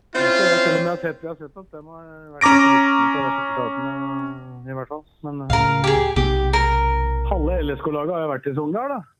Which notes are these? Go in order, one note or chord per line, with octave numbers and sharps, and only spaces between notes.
C4 C#4 E4 F4
C#4 A#5 D6 A#6 D7
C#2 A2 C#3 A#4 F5
G4 G#4
B1 C3 B3 G4
A#4